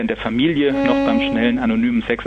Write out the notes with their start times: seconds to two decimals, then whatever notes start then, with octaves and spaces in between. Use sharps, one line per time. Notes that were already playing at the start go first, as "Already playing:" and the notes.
0.71 C#4